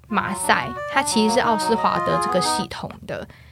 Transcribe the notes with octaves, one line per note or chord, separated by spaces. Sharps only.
F4
F#3
D4
F#4
D5
D4
F#3
A#3
D#4
F#3
D#5
F4
G#4
B3
D#4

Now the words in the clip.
马赛，它其实是奥斯华德这个系统的。